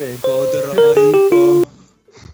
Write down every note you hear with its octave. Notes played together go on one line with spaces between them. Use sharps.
C5
A#4
G#4
G4
F4